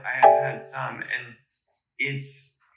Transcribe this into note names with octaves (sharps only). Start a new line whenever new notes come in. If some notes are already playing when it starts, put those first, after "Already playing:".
G4 A4 D5 E5 G5 G#5